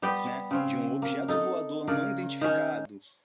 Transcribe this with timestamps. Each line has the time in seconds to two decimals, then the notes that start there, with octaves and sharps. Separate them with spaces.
0.02 G3 B3 G4 G5
0.51 C#3 C4 C#4
1.02 A#3
1.28 D#4 A4
1.87 C#3 A#4 D5
2.41 D#3 C#4